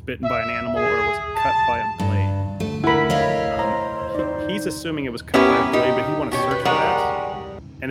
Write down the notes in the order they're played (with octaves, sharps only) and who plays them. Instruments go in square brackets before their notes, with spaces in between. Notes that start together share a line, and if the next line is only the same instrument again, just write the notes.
[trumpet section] E5
G#4
A5
[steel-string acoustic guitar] G2
[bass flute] D3 [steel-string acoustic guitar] A3
[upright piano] E4 A#4 [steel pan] F#5 B5
[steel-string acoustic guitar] C#5 D#5 F5
[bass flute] C5 [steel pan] A#5
[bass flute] D#4 [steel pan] C5 D5
[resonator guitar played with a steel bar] B3 C#4 E4 G4 A#4 B4
D#4 G4
B2 G4 C#5
B4
G3 G#3 A#4 C#5 D5 F#5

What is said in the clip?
bitten by an animal, or was cut by a blade. Um, he, he's assuming it was cut by a blade, but he'd want to search for that. And